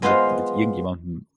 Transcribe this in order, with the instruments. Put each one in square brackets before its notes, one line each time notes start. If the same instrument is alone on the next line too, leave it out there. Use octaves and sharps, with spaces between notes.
[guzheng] G#3 B3 F4 B4 C5 F5